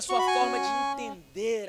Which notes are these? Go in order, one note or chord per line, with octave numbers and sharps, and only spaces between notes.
F#4 C#6
B5
G#5 C#6
C#4